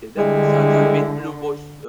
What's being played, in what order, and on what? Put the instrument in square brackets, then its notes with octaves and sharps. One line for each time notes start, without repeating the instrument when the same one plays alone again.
[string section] D3 [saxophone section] G3 G#3 E4